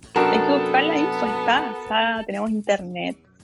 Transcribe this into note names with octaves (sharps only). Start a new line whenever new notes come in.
F#2 C3 B3 D4 F#4 A4 A#4